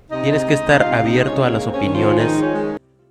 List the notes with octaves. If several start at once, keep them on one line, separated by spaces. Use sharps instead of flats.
C3 D#4 D#5
C3
G#3
C3
C3 F4 F5
C3
D#4 D#5
G#3
C#4 C#5
C3
G#3 A#3 A#4
C4
C#4 C#5
D#3
F3 F4
D#3
D#3 G#3 D#4
G#3
C#4
G#3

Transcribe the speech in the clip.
tienes que estar abierto a las opiniones